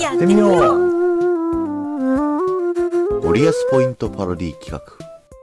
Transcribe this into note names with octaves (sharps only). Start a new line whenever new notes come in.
F4
E4
D4
C4
D4
F#4
F4
F4
F4
G#4
G#4
A4
B4
C5